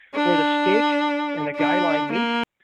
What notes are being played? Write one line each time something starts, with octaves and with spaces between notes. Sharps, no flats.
D4
D4
A#3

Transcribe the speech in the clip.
where the stake and the guy line meet,